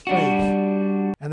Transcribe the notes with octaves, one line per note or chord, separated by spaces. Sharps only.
G3 D4 F#4